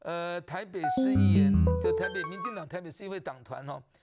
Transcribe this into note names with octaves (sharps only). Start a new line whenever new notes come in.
F#5
C4
G2
G3
E2
B4
A4
G6
C#6
D#6